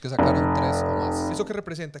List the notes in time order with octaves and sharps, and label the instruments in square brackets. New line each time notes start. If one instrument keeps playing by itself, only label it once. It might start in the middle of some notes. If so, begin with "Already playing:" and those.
[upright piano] F1